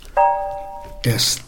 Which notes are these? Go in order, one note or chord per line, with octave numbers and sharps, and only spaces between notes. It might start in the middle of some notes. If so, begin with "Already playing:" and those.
D5 G5 A#5